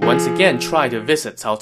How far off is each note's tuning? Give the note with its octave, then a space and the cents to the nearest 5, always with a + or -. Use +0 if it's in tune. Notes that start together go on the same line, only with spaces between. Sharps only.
F3 -30 G#4 +20